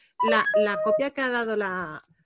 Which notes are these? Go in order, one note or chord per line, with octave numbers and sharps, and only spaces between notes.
B5
D5
C#6
G#6
D#5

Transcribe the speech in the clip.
la, la copia que ha dado la,